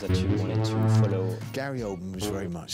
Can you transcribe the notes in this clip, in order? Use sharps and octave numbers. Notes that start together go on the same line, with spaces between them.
F#2
G#2
A2
G#2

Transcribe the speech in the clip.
that you wanted to follow? Gary Oldman was very much